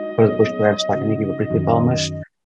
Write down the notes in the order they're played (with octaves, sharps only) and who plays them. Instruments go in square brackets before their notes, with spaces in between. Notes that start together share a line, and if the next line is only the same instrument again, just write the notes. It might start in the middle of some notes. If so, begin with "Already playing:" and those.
Already playing: [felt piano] G#3 D#4 F#4 [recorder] D#5
[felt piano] F#3 B3 G#4 C#5
[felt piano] C#3 F#3 D#4 F#4 [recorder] D#5
[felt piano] F#2 D#3 F#3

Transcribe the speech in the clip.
para depois pegar destaque na equipa principal, mas